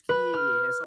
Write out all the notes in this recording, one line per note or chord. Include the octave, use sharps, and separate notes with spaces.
B4
F6